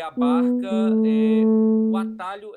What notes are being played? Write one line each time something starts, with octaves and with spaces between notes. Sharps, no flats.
B3
A3